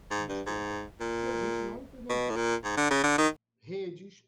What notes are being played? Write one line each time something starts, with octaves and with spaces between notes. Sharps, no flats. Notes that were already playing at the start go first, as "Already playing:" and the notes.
G#2
G2
G#2
A#2
B2
A2
A#2
G#2
D3
C#3
D3
D#3